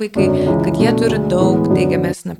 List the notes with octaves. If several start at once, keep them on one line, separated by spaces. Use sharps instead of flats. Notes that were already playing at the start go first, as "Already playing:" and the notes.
G#1 F#2 D3 F#3
C#2 C#3 E3
B1 B2 A3 D4
D2 D3 G#3
A2 E3 G#3 B3 E4
F#2 D3 F#3 B3